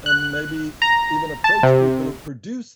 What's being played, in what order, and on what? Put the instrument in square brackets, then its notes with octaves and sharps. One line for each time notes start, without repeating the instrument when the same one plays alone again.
[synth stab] F#6
A#5
A5
C3